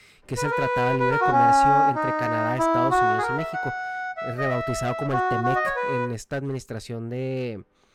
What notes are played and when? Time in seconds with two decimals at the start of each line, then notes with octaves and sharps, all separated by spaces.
0.37 B4
0.44 A#4
0.51 B4
1.00 B4
1.11 A#4
1.21 F#4
1.32 C#4
1.95 D#4
2.59 E4
2.91 F#4
3.18 G#4
3.22 A#4
3.38 E5
3.54 F#5
4.17 E5
4.38 D#5
4.49 E5
5.13 F#4
5.44 F#4
5.56 D#5
5.66 C#5
5.76 B4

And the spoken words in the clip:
que es el Tratado de Libre Comercio entre Canadá, Estados Unidos y México rebautizado como el TEMEC en esta administración de,